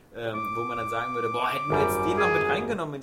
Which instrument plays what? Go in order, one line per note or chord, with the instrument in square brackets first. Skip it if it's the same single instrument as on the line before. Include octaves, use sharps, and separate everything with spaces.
[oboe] D6
[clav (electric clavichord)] G#1 F#2 G3
[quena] G#4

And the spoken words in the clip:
ähm, wo man dann sagen würde, boah, hätten wir jetzt den noch mit reingenommen in